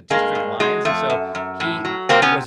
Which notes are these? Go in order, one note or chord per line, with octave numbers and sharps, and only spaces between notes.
G2 G#3 A#3
G2
F#3 G#3
F2 A3
F#2
F#2
A2
F#3
C3 A#3 C4
B3 C#4